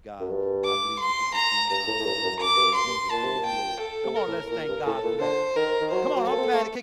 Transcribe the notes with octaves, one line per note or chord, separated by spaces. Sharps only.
F#2
G2
D6
C6
A#5
G2 A#5
A2
A2
G2
F#2
F#2 D6
G2
F#2
C6
G2
A#2 A5
C3
A#2
G5
A4
C3
A#4
A2
A#2 A#4
G2
A2 A4
A#2
D3 C5
D#3 A#4
D#3
F#3 C5
F#3
A#3 A4
C4
A3